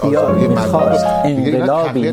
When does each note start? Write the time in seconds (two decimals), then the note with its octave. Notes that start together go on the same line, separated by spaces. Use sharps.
0.17 C5
0.28 F#2 F3 G#3 C#5
0.79 D#5
0.91 F5
1.06 G#5